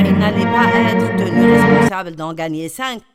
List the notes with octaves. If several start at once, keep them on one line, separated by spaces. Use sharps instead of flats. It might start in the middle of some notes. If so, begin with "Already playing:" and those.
Already playing: F#2 D#3 G3
A2 F#3 A#3 A#4
F#2 D3 G3 A#3 A#4